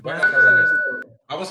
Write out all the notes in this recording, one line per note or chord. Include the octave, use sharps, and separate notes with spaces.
F#6